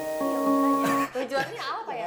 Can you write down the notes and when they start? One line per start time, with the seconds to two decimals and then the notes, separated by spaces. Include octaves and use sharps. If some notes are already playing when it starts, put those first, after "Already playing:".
Already playing: D#3 D#5
0.20 C#4
0.46 C#4
0.73 C#4